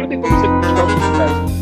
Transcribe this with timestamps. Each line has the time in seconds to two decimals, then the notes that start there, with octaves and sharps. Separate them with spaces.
0.23 E3 B4
0.62 F3 B4
0.75 F#3
0.88 G#3
1.00 G3 A#4
1.13 D#3
1.26 D3